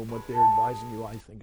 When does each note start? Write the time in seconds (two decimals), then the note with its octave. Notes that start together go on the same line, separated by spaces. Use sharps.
0.08 G#3 B4
0.31 A4
0.52 G#3